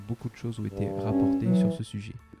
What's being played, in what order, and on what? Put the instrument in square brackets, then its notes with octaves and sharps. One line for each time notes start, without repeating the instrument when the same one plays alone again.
[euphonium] G2
[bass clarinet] C#4
[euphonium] E3 [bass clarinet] F#3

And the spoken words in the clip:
beaucoup de choses ont été rapportées sur ce sujet.